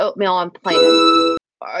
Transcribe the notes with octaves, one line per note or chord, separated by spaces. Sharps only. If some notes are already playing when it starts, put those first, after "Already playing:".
E4 G#4 B4 E6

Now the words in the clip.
oatmeal on plan, or